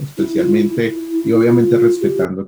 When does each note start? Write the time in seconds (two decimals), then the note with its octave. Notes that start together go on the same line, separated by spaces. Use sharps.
0.17 E4
0.38 F4
0.59 E4
1.39 F4
2.01 G4